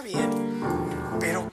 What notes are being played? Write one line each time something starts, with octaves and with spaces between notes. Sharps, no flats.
D3 G3 A#3
E1 D#2 D3 F3
A2 F3 A3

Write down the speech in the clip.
bien, pero